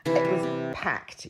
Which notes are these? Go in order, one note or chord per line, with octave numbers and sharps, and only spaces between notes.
C3 E3 E4
G3
C3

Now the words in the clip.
It was packed.